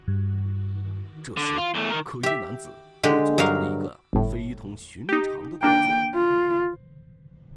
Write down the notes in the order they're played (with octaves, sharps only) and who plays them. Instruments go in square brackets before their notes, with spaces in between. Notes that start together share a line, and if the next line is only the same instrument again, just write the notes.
[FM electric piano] G2
[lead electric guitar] D3
F4
E2 A3
D#3 A#4
[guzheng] G4 E5
D3 G#3 G4
G2 F#3 A#4 F5
[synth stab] G1 A2
D#4 G4
[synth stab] A#3 D4 [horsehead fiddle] G5
[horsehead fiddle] F4